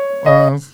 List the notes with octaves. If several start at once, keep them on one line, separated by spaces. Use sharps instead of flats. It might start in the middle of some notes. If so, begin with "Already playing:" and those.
Already playing: C#5
D#5